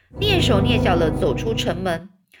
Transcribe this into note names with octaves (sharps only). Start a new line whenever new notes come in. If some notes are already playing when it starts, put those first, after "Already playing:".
G#1 D2 G#2 C3 D#3 B3